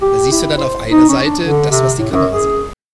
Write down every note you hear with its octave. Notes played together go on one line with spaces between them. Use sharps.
G4
E4
C5
D#4
C#4
D4
D3
C3
A2
F#2
G#4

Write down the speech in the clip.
Da siehst du dann auf einer Seite das, was die Kamera sieht.